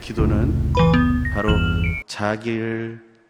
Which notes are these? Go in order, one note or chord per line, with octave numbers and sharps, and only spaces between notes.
F1 C#2 A2
E3 B4 B5
B3
A#6
G1 E2 F6 E7 F#7
C#7 D7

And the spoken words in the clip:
기도는 바로 자기를